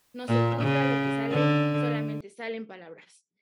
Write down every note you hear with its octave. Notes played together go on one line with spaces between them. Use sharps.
A#2
C#3
D3